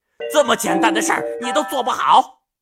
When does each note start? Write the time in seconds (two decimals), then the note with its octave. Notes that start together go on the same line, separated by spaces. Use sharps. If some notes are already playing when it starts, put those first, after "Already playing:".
0.20 A#4 D5 B6 F7
0.35 A#5 D6 G6
0.66 D#4 E4 C5 D5 F#5 G5
1.17 A#4 D5
1.42 G5 B5 E6 G6 A6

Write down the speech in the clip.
这么简单的事儿你都做不好，